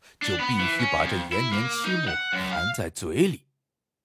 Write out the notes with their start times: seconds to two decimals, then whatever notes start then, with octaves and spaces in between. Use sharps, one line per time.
0.22 D4
0.39 B3
0.60 E3
0.80 C#4
1.01 F2
1.32 E4
1.52 A#3
1.85 D#4
2.08 F#5
2.33 F#2
2.52 F5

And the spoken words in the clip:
就必须把这延年漆木含在嘴里。